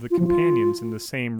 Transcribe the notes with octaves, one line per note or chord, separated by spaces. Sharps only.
F4
F3
F4